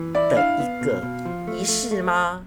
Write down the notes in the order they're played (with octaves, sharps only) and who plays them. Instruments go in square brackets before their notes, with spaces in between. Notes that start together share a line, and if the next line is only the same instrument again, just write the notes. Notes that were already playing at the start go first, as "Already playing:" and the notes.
Already playing: [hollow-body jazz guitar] E3
[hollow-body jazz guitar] E4 [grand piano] D5
[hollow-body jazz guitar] D4 [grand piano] F5
[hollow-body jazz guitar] B3
B2
B2
F3
A3
A3
A3